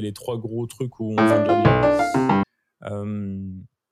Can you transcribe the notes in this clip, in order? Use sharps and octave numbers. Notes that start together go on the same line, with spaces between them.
A2
D4
F4
B1
D4
F5
C3
G2